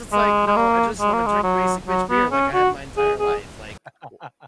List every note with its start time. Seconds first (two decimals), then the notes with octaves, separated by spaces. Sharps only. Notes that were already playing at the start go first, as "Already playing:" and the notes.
0.12 G#3
0.47 G#3
0.56 A#3
1.00 G#3
1.13 A#3
1.26 G#3
1.43 F#3
1.87 F#3
2.09 B3
2.31 C#4
2.53 F#4
2.97 G#4
3.19 G#4